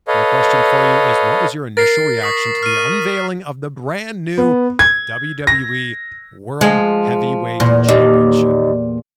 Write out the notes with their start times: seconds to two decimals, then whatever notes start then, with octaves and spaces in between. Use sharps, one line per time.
0.08 A4 B4 C#5 D#5 F5
1.77 A#4 A6 A#6 C7
2.22 A#4 C#6 D#6 B6
2.63 F6 D#7
4.38 B3
4.79 G#6
5.47 A#6
6.61 F3 G#3
7.60 E2 A#2
7.89 D#2